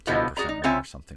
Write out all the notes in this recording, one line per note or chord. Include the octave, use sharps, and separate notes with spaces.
B2 D3 F3 G3 E4 D#5
F#4 G#4 D5 A#5
D#4
C#3 C4 F4 C#5 E5 G#5